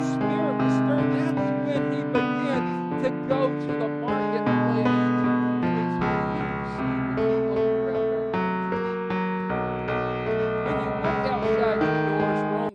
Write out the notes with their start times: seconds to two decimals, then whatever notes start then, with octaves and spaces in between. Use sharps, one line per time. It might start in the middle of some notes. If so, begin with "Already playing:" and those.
Already playing: C3 D#3
0.21 G#3
0.59 C3
0.98 D3
1.37 G3
1.75 D3
2.15 B3
2.53 F3
2.91 D3
3.30 D3
3.69 D3
4.08 G#3
4.47 B2
4.85 B3
5.24 B2
5.63 F3
6.01 C#2
6.40 C#2
6.78 C3
7.17 A3
7.56 A3
7.95 A3
8.34 F#3
8.72 A#3
9.10 F#3
9.50 B1
9.88 B1
10.26 A3
10.65 C#2
11.04 C#2
11.42 A3
11.81 D#3
12.20 G#3